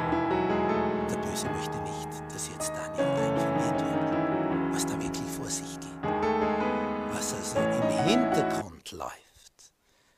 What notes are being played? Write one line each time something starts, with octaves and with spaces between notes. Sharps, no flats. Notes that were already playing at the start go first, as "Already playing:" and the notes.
Already playing: E1 D#2 D#3 E3 E4
E3 E4
F#3 F#4
G#3 G#4
A3 A4
D#2 D#3 G#4 G#5
D#4 D#5
F#1 F#2 E3 C#4 C#5
A3 A4
E3 E4
D#3 D#4
C#3 C#4
D#3 D#4
E3 E4
F#3 F#4
C#2 C#3 E3
D#2 D#3 G#3 G#4
A3 A4
G#3 G#4
B3 B4
A1 A2 E3 C#4 C#5
D#4 D#5
F#5
E4 E5
F#4 F#5